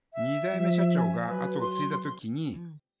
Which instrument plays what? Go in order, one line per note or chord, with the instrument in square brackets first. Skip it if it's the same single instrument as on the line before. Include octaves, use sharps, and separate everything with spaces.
[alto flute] E5
[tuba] F3
[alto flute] G#5
[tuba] F#3 [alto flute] B4
[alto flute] C6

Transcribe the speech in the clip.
二代目社長が後を継いだ時に、うん、